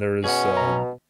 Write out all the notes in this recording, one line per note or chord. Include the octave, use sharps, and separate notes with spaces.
B2 C#4 G#4 F#5
B1 A#5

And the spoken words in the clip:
there's uh,